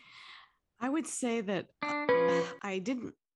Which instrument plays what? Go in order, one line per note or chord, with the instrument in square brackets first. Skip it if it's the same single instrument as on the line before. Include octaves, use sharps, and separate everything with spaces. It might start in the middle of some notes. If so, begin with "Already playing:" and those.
[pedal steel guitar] D4
[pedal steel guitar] F3 C#4 [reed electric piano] B4